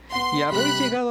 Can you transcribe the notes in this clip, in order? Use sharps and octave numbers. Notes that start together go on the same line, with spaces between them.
B3 F#5 C6
C3 G3 B5 F#6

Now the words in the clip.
y habéis llegado